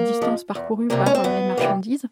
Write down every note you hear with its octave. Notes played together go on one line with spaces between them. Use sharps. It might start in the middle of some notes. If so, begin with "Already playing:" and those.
Already playing: A#3
F3 G#3
E2
C3 E3 G3 A#3
C#4
C4
E2 B3
C3 E3 G3 A#3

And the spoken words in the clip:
distances parcourues par les marchandises.